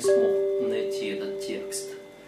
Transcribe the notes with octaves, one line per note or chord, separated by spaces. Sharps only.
G4 D5